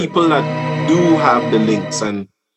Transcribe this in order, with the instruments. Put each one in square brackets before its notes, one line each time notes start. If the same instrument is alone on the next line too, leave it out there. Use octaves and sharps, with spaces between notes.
[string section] B2 D#3 C4 D#5 B5 B6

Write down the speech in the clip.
people that do have the links and